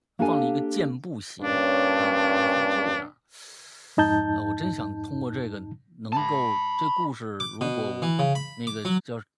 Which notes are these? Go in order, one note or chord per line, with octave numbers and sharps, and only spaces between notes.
A#3 D4 G4 A4 F5 G#5
G2 A#2 C#4 D4
F2 G#2 D#4 A5 G6
A5 B5
D6
B2
E3
C#3
B5
D6
F#3